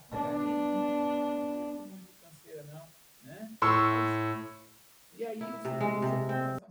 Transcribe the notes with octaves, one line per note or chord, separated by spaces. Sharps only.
B3 D4
A2 C6 C#6 E6
E4
C3
G#3
C3
C4